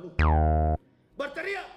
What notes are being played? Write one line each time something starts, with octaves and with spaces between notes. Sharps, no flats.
D#2